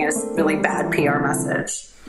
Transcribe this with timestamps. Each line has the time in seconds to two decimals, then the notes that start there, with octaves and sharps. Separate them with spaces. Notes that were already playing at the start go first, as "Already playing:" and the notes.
Already playing: A#3 C4 D4
0.16 A3
0.38 G3
0.59 G3
0.73 F3
0.81 E3
0.98 D3
1.03 C3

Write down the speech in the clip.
It's really bad PR message.